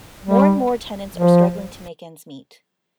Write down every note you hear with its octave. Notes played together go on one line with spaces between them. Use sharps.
G3
F3